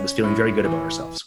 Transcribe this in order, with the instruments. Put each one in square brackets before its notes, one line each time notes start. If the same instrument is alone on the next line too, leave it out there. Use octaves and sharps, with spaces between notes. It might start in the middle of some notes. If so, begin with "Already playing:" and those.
Already playing: [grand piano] C#4
A2
E3